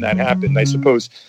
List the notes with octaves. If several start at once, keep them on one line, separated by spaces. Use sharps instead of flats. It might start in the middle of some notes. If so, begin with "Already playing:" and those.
Already playing: G2
F#3
F#3
C#3
C#4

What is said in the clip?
that happened. I suppose